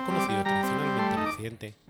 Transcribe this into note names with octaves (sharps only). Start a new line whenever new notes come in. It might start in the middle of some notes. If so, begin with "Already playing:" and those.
Already playing: C4
G3
D6
G3
G3 A#5
C4
G3
A3 C6
D#4
D6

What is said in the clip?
ha conocido tradicionalmente en Occidente,